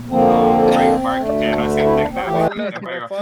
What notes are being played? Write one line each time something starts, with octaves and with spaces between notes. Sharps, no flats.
F2 D3 F3 A#3 C4
D2 D3 A3
E4
C4
D4
C4
E3 A3 G4